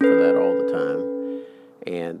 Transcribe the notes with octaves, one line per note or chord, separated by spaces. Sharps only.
C#4 A4 B4